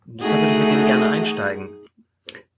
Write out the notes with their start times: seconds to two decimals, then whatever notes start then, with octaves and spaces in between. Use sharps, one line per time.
0.21 A3 D#4 F#4 G#4